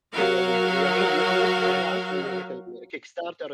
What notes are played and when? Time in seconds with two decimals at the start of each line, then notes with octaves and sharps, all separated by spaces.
0.12 F#3 F#4 A#4 F5